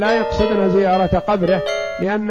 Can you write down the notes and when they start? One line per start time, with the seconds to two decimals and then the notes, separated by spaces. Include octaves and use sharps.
0.05 A#4 D5 D#5 A5
0.38 A4 A#4 D#5 B5
0.93 D5
1.43 G#4 D5
1.66 C#5 E5 F6 C7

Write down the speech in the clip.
لا يقصدن زيارة قبره لأن